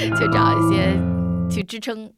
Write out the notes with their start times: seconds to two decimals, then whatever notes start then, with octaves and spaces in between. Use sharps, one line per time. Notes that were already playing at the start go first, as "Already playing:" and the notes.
Already playing: A2
0.12 E3 F6
0.23 E6
0.32 A2 B5 D6
0.52 E3
0.73 F2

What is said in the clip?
去找一些去支撑。